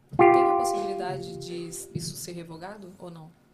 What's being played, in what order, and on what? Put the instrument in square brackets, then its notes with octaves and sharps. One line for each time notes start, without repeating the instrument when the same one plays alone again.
[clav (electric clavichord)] F4 G4